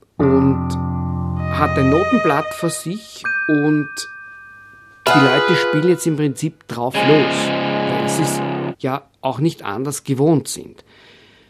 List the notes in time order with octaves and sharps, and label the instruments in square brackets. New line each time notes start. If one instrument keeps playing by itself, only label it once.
[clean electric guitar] F2 C3 D4
[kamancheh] D#5
[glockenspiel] D6 G6 D#7
[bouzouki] F4 G#4 [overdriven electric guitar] B4 [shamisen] E5 F#5 [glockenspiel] F6 F#6
[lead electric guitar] C#3 F3 [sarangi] G#3